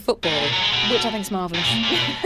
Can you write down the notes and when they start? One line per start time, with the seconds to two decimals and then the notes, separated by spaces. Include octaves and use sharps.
0.24 G#2
0.33 A#2
0.43 A#2
0.53 F#3
0.63 G#3
0.73 B2
1.54 G#2
1.64 A#2
1.84 A#2
1.95 B2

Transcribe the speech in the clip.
football. Which I think is marvellous.